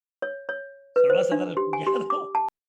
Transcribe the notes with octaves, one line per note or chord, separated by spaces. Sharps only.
C#5
C#5
B4
C5
D4
G4
G#5
G4
D6
A5